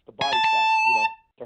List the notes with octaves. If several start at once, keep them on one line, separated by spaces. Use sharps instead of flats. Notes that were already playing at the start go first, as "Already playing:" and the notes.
G#5
A5
A5